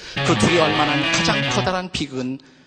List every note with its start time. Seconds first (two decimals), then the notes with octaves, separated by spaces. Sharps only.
0.17 C#3
0.26 B2
0.36 G#2
0.46 B2
0.60 G#2
0.74 B2
0.89 C#3
1.03 E3
1.18 E3
1.33 C#3
1.43 C#3
1.48 B2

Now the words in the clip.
그 두려워할 만한 가장 커다란 비극은